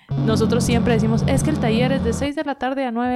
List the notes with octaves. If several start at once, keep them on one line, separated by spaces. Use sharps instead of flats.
C#3
B3 D4
F#2
F#3 A3
C#3
E2 D3 F#3
C#3
E3
C#3
D3 F#3
E2
D3 A3
G#3
D3
F#3 A3
D3
E2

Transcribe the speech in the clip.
nosotros siempre decimos, es que el taller es de 6 de la tarde a 9